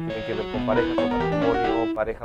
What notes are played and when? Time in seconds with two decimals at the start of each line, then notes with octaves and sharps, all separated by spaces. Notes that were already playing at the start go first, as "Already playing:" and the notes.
Already playing: E3
0.10 C#5
0.33 F#4
0.54 B3
0.72 A#4
0.76 E4 B4
0.98 B3 C#5
1.11 A#4
1.20 E3 G4
1.32 D4
1.41 C#4 A#4
1.54 F#4
1.64 E4 G4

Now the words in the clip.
tienen que ver con pareja, con matrimonio, pareja,